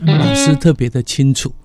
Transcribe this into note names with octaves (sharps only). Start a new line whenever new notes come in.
G3
D#3
D3
C#4